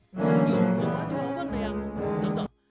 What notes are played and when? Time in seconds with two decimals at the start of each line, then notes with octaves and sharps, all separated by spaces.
0.16 D3 E3 F#3 A3 A#3 C#4
0.47 A#2 C#3 F3 F#3 A3 A#3
0.76 C#3 E3 G3 B3
1.10 C#3 C#4
1.46 C#2 G#3 A3
1.95 E2 D3 D#3 G#3